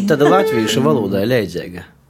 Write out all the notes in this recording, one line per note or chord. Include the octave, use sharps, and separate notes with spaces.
A4
A#2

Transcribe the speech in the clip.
Bet tāda latviešu valoda ir leidzīga.